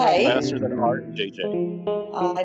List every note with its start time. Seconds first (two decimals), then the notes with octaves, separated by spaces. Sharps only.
0.18 B2
0.27 C3
0.36 D3
0.43 C3
0.52 B2
0.61 A2
0.71 B2
0.78 A2
0.86 E3
1.44 G#3
1.54 F3
1.87 G#3
2.21 F3